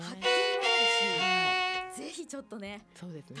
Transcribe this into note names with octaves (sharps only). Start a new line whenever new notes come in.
F#4 B4
A#4 F5
F#4